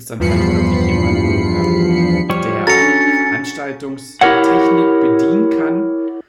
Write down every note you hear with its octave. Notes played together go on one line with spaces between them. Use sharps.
E2 G2 F3 B5 C7 C#7
F3 G3 C#5
C#4 F#4 A4 A#5 A6 C#7
D4
E4 G4 G#4 A#4 C#5 F#5